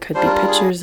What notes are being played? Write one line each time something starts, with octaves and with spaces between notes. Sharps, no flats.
G3 D4 F4 C5
A#4
A#4
G#4